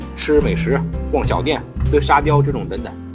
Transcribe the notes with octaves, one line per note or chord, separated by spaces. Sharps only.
E3 C#4
C2
B2
C#2 C3
C#3 D#4
E3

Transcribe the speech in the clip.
吃美食、逛小店、堆沙雕这种等等。